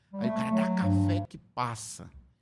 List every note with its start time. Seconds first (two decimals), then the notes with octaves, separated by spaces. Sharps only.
0.13 G3
0.23 A3
0.53 F#3
0.82 G2